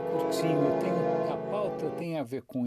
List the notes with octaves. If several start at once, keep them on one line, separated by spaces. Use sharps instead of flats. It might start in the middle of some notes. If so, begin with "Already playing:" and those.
Already playing: F#2 C#3 E3 A3
E4
F4
F#4
G4
G4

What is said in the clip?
curtinho. Tenho a pauta tem a ver com